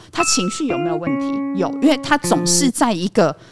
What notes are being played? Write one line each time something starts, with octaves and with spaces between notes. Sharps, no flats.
E6
F4
C#4
F3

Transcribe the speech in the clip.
他情绪有没有问题？有，因为他总是在一个